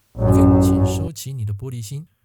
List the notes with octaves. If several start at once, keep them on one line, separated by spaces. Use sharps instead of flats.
A1 F#2